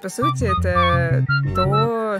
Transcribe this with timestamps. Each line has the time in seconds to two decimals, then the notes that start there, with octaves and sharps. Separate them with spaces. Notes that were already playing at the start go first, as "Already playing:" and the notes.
0.22 C3 D6
0.40 F2
0.49 D#6
0.57 F2
0.75 F2 D6
0.83 C#6
0.89 D6
0.93 C3
1.11 C3
1.28 C#3 F6
1.47 F#1
1.55 E6
1.65 C#3
1.72 E6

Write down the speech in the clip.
по сути, это Ну, то,